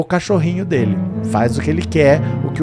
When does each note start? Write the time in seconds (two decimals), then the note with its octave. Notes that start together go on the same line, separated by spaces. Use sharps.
0.24 A2 C#3
0.70 G#2 C#3 E3 F#3 G3
1.11 F2 G#2 A3 A#3
2.07 A1 C#3 F3 A#3 C4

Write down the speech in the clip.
o cachorrinho dele. Faz o que ele quer, o que